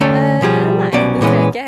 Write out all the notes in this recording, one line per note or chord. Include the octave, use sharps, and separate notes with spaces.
D3 A3 C#4 D4 A4 C#5
B2 F3 G3 G#4
C2 B2 F#3 C#4 D5
A#2 E3 G#3 B3 C#4